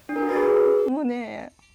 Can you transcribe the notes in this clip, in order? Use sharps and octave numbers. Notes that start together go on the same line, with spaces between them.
D4
A#4
F#4
B4
G#4